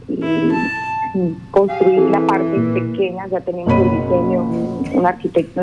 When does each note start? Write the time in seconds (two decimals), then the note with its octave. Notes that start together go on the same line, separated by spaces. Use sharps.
0.22 E4
0.52 A5
1.69 G4 G#4 F5
1.97 E3 C4 G#4 A4
2.56 A#2 A#3
3.66 F#1 B2 C#5 B5 D#7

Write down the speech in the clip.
eh, construir la parte pequeña, ya tenemos el diseño, un, arquitecto